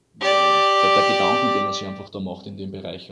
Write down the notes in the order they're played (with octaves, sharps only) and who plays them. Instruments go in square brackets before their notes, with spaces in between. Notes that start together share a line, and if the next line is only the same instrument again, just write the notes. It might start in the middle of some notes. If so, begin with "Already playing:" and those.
[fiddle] G4 D5